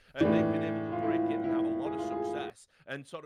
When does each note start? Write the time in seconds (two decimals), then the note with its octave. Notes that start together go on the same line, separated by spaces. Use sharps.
0.20 A2 E3 D4
0.92 F4
1.03 E4
1.44 E4
1.85 G#4
1.98 F4
2.11 G#4